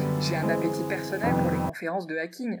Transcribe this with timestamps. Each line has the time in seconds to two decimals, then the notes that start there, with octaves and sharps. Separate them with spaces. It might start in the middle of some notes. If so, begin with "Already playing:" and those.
Already playing: F#2 D3 G3 B3
0.42 E3 G#3 C4
1.23 F2 C3 D#3 G3 B3